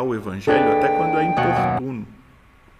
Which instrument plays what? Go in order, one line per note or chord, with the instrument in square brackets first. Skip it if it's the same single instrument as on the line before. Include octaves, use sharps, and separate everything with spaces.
[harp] D#2 B4 [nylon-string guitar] D4 G#4 A4 [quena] G5
[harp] D#2 B2 F#5
F#2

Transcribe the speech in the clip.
o evangelho até quando é importuno.